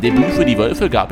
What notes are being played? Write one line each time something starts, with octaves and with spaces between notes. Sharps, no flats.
A4
C4
F#4
D5
D4